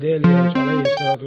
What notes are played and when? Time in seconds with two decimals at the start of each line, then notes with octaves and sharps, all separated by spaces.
0.24 F3
0.55 C4
0.85 C#5
0.97 G5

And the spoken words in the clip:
dele yalç aleyhi salatu